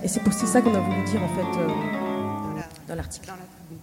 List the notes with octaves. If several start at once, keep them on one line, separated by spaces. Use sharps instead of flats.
G#3 G4
C4 F4 F#4 A4
F#4
G2 F4
D3 G3 E4
F3 D#4
A3 C#4 D4 F#4
G#3 D#4
E4
C#4 D#4 F#4
D4
G#2
D#3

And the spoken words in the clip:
Et c'est pour c'est ça qu'on a voulu dire en fait euh, dans l'article.